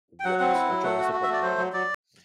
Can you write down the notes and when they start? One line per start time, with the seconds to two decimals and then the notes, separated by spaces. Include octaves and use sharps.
0.20 G5
0.24 F#3 F#5
0.39 C4 F#5
0.54 E4
0.69 F#3
0.84 A3 F#5
0.98 F#4
1.13 F#4
1.23 E5
1.29 A3 D5
1.42 F#3 C5
1.58 F#3
1.73 F#3 D5